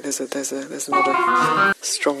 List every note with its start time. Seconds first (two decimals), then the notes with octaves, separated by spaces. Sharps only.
0.92 F#4
1.14 F4
1.27 B3
1.41 D#3
1.57 G3